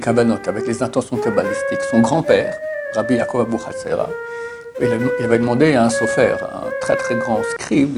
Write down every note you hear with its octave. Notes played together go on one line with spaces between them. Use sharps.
G4
G#4
A#4
B4
C5
C#5
D5
D#5
D#5
D5
C#5
D5
C5
A4
A#4
C5
B4
B4
C#5
C5
C#5
C5
C#5
C5
A#4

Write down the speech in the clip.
kabbanotes, avec les intentions kabbalistiques. Son grand-père, Rabbi Yaakov Abou il avait demandé à un sophère, un très très grand scribe,